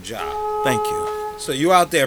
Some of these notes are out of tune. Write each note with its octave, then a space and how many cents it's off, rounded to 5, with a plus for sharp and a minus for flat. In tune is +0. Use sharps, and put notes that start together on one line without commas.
G#4 +35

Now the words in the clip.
job. Thank you. So you out there